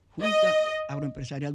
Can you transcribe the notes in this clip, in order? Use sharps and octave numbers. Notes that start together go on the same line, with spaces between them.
D#5